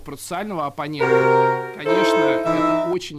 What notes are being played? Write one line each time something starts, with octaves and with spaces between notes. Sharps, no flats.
C3 F#4 A#4
D#4 E4 A4 C5
E3 D#4 E5